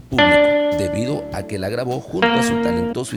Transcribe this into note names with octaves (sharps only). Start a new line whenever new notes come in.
D4
A#3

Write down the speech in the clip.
público, debido a que la grabó junto a su talentoso